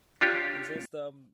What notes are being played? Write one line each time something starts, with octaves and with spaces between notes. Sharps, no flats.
D4 F4 G4 C#5